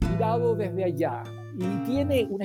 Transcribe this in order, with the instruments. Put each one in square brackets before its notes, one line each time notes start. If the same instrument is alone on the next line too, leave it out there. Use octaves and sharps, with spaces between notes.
[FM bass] A2 [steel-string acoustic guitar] E3 B4 A5 [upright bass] F4
[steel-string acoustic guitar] D5
A#2 C#3 C4
[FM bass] F#2